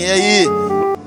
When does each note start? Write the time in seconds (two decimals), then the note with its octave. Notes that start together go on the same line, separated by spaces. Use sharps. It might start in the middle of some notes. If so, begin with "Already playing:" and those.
0.18 F#4
0.45 G#4
0.69 G4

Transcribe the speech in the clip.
E aí,